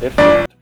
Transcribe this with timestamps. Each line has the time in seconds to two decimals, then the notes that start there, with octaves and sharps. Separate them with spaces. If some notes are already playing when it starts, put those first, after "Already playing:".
0.18 G1 D4